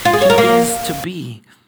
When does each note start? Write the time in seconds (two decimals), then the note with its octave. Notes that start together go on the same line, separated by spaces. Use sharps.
0.05 F4
0.13 G#4
0.22 C#5
0.30 A#4
0.38 A#3